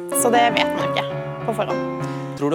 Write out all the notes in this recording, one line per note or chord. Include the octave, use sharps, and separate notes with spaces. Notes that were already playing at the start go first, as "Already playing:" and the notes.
Already playing: F3
C#4 C#5
C3
D4 D5
F2
D4 D5
C#3 C#4 C#5
D2
D2
F3 C4 C5
C#3